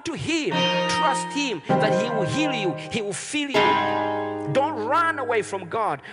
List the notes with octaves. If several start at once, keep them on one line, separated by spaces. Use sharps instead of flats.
F3 D#4 A#4 A#5
D#3 G3 C5
G#2 C#3 G3 D#4 G#4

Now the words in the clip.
to Him. Trust Him that He will heal you, He will fill you. Don't run away from God.